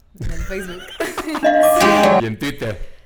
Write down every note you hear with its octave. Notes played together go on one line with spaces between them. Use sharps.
D4 D#5 F5
D6
G#3 G4
F#3 D5